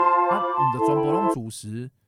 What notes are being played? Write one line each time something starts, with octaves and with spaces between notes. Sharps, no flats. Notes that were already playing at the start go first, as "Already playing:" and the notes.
Already playing: F4 C5 A5 C6
B5 D6
A5 C6
E4 A4 C5 A5 C6
G5 B5
A5 C6